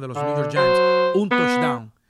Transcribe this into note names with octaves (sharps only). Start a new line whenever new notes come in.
D3
F#3 C5
B3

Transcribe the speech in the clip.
de los New York Giants, un touchdown